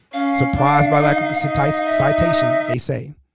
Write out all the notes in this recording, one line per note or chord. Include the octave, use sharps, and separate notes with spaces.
C#4 F5
D4
D#4
D#4
E5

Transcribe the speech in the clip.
Surprised by lack of citation, they say.